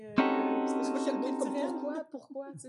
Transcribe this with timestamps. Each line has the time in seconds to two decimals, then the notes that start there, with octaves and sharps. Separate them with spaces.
0.18 C4 C#4 D#4 F#4 G4 A4